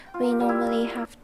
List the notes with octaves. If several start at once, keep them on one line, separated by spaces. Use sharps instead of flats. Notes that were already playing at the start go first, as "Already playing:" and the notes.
F4
A#4
G4
G3
E4